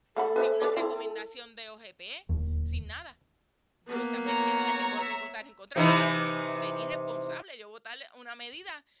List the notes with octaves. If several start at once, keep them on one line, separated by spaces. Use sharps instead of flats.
A3 A4 F#5 B5
B4 C5 E5
B4 D5
C4 E4
D1 D#2
A#3 B3
C#5 A#5
E5
C3 E3 D#4